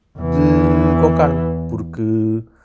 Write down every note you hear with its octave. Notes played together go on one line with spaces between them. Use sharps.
E2 E3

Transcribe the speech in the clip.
de, com carne, porque